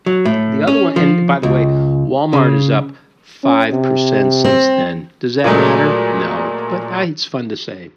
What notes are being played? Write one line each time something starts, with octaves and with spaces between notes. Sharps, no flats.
F#3
A2
C#4
F3
C#2
C#3
C#4
C3
C4
A#2 F#3 G#3 A3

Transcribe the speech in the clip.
The other one, and by the way, Walmart is up 5% since then. Does that matter? No, but I, it's fun to say.